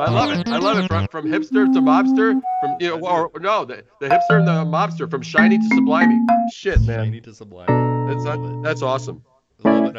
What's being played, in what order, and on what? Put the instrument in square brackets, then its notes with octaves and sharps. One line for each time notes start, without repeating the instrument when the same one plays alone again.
[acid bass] A#2
D4
F3
A#3
C#4
F#3
G2
[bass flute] D#4
C4
F#5
[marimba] F5
E3
A3
C4
A#3
F5
[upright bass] A2
[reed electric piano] B2 D4 A4 A#5 E6
A3 C#4 E4 D5 E5 G#5